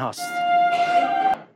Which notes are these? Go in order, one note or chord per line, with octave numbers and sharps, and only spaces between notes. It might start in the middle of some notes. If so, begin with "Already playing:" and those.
F5
G5